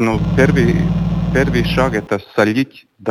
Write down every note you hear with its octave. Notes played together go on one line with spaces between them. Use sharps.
A#1 G#2 D#3 F3